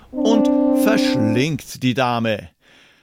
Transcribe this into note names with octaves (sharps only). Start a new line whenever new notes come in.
C4 D4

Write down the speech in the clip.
und verschlingt die Dame.